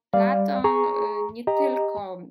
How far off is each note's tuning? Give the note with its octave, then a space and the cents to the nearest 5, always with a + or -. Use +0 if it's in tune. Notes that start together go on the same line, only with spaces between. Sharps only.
G3 +0 D5 +0 F5 +0
G#4 +0 A#5 +0 C#6 +0
G4 +20 D#5 +0 A#5 +0